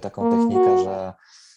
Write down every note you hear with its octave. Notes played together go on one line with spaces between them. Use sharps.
A#3
F#4